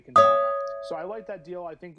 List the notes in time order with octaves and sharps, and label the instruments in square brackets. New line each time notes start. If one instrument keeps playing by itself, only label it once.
[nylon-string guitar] C#5 E5 [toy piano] D#6